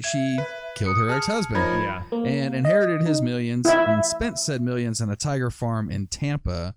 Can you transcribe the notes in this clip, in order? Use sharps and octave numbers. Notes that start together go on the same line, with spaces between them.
E5 G#6
B4
D#6 C#7
G#4 A5 F6
F3 D#4 A#4 C#5 B5 G#6
A#3
D#5
D#4
E4 E5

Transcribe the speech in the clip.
she killed her ex husband Yeah. and inherited his millions and spent said millions on a tiger farm in Tampa.